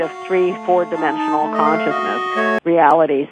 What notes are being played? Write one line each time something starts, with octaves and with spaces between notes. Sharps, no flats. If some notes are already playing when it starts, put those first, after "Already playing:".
F#4 F5
A3
D#4 A5
A5
A3
D#5
F5
F#4 D#5
A3 C#5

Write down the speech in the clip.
of three, four dimensional consciousness reality.